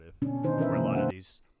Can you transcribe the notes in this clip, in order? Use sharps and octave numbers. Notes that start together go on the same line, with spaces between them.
B2 D3 C#4 D4
D#3 D4 D#4 C5
E3 C#4 D4 A#4 B4 E5
C3 F3 G3 G#3 A#3
D4 C5 E5 F#5